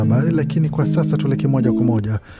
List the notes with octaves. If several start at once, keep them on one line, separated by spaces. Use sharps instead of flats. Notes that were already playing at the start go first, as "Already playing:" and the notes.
C3 D#3 A3
D#3 G#3 D#4
A3 C#4 E4